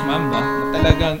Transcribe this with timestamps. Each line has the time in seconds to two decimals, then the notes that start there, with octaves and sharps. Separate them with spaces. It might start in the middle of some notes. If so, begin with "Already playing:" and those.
Already playing: C#3 G#3
0.33 G#3
0.78 D#4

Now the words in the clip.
ma'am, no, na talagang